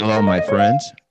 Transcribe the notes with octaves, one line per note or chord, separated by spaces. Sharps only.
A#4
D#5
D#5
C#5
F5